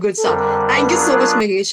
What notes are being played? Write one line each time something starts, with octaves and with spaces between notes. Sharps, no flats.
A4
F2 D3 G3 A#4
B4
F#3 B3 D4 F4 G#4 A#4
A#4